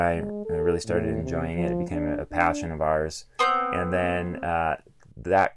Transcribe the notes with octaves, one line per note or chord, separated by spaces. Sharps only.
G#3
A4
A2
C3
F3
D4
D4
B3 C4 F#6 G6